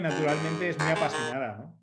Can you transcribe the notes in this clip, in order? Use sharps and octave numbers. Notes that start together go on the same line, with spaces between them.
F#2
G#2
F2
G#3
D#3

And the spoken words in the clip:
naturalmente es muy apasionada,